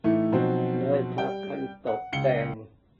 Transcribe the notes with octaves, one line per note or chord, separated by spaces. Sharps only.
A2 E3 A3 D#4 E4
B2 F3 F#3 C4 D#4 F#4
G3 G5
F#5
C#2 C#7 G7